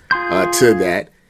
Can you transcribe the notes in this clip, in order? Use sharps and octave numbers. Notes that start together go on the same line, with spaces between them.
F4 G#4 C6 G6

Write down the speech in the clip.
uh, to that.